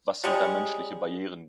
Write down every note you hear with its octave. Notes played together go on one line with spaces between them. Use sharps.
G3 G#3 C#4 G#4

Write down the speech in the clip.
was sind da menschliche Barrieren,